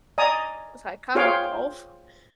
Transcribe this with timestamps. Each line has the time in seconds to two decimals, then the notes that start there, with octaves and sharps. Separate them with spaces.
0.18 D5 D#5 G#5 A#5 D#6
1.15 F4 G#4 C5 C#5 F5 G5